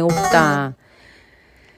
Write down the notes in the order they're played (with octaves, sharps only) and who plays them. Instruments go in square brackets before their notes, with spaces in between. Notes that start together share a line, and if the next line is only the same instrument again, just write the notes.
[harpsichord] E3
G3
F#4
A#3
G3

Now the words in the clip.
gusta,